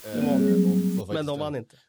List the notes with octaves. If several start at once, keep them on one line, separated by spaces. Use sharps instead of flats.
A#3
C4
G3
G#4
F#3